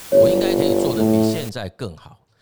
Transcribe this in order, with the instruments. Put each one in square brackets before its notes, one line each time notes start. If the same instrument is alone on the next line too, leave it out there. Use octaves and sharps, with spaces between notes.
[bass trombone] G1 [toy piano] C#5
[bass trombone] A2